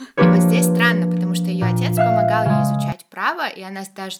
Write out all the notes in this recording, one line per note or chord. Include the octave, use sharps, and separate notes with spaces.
F3 A#3 D4 G4 B4 C#5
A#2
E5 F5 F#6
C#3 G#3